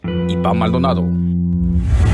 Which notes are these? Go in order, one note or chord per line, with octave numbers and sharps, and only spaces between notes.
F2 B4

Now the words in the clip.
Iván Maldonado.